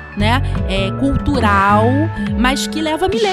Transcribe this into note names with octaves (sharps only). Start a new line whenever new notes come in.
F#1
F#3
A#2
G2
F2
G#2
G#3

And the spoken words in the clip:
né, é, cultural, mas que leva